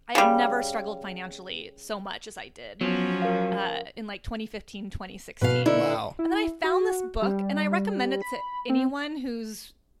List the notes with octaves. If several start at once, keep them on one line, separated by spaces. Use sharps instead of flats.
C#3 G3
F3 F#3 B3 C#4
A#4 F5
B2 B4 F5
D3 D#4 E4
E4
F#4
G3
B5
C4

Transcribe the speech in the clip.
I have never struggled financially so much as I did uh, in like 2015, 2016. Wow. And then I found this book and I recommend it to anyone who's